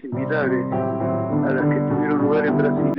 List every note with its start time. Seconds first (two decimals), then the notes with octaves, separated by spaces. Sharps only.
0.12 C3 G3 C4
0.41 C3 G3 C4
0.70 A2 F#3 C4 E4 G4
1.00 A2 F#3 C4 E4 G4
1.29 D3 G3 B3 D4
1.58 D3 G3 B3 D4
1.89 B2 G3 D4 F#4
2.18 B2 G3 D4 F#4
2.48 D3 G3 B3 E4 G4
2.76 D3 G3 B3 E4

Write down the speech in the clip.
similares a las que tuvieron lugar en Brasil